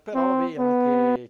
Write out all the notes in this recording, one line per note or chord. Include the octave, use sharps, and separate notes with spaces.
C4
B3